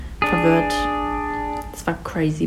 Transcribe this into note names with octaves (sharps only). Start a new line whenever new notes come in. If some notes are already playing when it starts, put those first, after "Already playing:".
D4 G#4